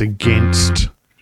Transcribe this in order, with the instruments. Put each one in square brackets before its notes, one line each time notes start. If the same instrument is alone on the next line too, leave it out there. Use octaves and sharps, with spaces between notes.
[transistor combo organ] F2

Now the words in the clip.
against